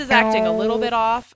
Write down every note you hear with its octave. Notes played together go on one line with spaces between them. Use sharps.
A3